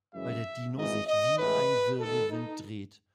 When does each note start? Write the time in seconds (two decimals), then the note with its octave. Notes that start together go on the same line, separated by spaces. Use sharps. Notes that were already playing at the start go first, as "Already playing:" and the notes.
0.13 F#2 C#3 E3 G#3 E5
0.75 G#1 G#2 E3 G#3 D#5
1.06 D#5
1.38 A1 A2 E3 G#3 B4
1.99 D#2 D#3 A3 A4
2.30 D#4